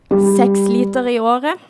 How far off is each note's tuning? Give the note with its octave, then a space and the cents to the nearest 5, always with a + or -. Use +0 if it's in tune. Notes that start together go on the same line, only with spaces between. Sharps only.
G3 +15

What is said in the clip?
6 liter i året,